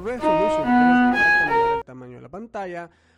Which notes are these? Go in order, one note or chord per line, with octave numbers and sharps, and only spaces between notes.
D#4
B3
G#5
A#4